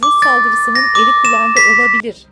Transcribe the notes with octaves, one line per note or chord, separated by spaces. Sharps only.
D6
A6
A#6
D6
E7
B6